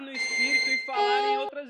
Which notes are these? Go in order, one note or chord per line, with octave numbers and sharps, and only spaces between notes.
C7
G#4